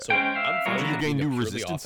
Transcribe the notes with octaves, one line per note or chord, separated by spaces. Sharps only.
G#3 C#4 C5 G5
E5 F5
G3 G#3 F4 A#4 C#5
E3 B3 D4 F#4 A#5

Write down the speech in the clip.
So I'm fine do with you gain new resistances?